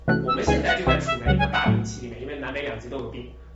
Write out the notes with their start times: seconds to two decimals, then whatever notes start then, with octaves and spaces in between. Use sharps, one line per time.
0.08 C3 E3 A3 C#4 F#4 F#6
0.28 E6
0.47 C#2 C#3 E3 G#3 C4 G#5
0.67 F#5
0.87 C2 C3 E3 C4 E5
1.06 E5
1.26 C#2 C#3 F#3 F#5
1.39 G#5
1.52 F#5
1.66 A2 F#3 A3